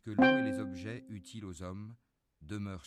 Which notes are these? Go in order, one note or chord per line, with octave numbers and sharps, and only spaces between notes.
C4 G5